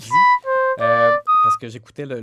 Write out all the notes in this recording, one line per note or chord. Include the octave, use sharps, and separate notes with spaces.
B5
C5
D5
D#6